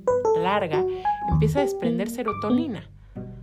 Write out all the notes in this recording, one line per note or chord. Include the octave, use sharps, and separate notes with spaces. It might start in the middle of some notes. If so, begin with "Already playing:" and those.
B4
A4
F#4
G#5
D#2
G4
A#3
D6
B3